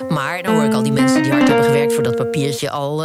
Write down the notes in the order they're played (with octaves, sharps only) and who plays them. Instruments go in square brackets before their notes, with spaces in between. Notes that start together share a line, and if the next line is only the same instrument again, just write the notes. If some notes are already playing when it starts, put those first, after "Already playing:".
Already playing: [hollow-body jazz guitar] C4
A3
C4
D#4
D4
C4
A#3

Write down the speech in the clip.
Maar dan hoor ik al die mensen die hard hebben gewerkt voor dat papiertje al